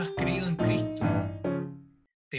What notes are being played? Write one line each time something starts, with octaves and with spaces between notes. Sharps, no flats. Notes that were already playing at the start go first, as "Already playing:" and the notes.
Already playing: G4
C2 C3 F3
A#1 A2 F3 D#4
A1 G2 E3
C#3 F3 C#4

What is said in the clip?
has creído en Cristo, te